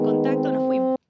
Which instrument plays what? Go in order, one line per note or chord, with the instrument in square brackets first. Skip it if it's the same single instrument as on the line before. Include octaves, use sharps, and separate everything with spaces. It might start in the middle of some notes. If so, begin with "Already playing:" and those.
Already playing: [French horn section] D#3 G#3 B3
C4